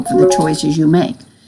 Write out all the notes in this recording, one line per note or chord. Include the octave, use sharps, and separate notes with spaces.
F5
F#4
C#5
G#5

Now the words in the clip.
for the choices you make,